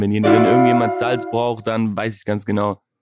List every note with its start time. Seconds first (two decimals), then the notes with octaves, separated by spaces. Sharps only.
0.24 E4 F#4 D5 F5